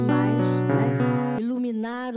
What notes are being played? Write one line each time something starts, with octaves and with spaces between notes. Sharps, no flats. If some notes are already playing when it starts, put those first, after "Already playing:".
Already playing: B2 B3
D4
F#3
C#3
B3